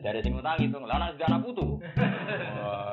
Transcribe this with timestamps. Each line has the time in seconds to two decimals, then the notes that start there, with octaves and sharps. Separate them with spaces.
0.24 C2
0.58 B2 A3 C4
0.93 C2
1.27 B2 A3 C4
1.61 D2
1.97 C3 E3 G3